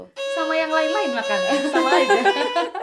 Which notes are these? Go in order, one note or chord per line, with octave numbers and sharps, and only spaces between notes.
C#5
C#5
C#5
C5
B4